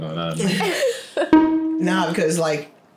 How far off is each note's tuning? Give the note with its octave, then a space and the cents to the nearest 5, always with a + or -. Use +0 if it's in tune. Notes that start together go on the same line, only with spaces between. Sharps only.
D#4 +45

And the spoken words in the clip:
No, no, no. Nah, because like